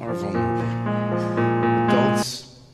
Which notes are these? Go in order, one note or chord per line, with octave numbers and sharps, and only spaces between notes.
F3
A#2
A#2
G#3
F3
A#2
A#2
G#3